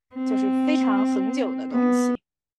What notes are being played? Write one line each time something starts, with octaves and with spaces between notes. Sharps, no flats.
C4
B3